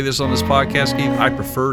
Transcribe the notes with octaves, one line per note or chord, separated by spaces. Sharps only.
F2 A3 D#4
B2 C#4